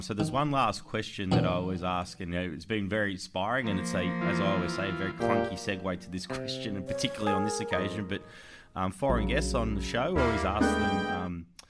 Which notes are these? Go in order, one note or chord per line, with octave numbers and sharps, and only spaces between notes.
D#3
E2 A#2 B3 D4
F3 A#3
E3 F4
A#2 G4
C3
C#5
G#4 A#4
F2 D#5 A#5
A#1 C#3 F#3
D#2 G3 A#3 E4 A#4 E5
G#3 A3 B3 D4 D#5 G5 F#6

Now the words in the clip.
So, there's one last question that I always ask, and you know, it's been very inspiring, and it's a, as I always say, a very clunky segue to this question, and particularly on this occasion. But um, foreign guests on the show always ask them, um,